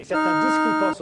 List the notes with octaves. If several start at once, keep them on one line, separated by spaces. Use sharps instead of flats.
D#4 F6